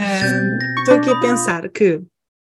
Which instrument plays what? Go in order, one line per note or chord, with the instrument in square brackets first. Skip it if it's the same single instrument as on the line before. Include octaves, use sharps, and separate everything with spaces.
[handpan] B2 C4 [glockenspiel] G6 A6
[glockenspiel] A#6
[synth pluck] C#6
D4 D5
[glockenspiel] B5 D#6
[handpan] F4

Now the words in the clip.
Estou um, aqui a pensar que